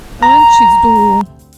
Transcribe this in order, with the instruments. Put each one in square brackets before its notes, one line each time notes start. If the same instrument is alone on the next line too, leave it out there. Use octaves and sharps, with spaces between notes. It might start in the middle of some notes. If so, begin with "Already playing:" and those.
[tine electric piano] A#5